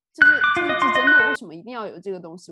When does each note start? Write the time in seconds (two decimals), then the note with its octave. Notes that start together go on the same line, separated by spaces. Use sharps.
0.22 F#6
0.44 D6
0.57 F4
0.69 D#5
0.82 C6
0.95 D#5
1.07 F#6
1.19 A4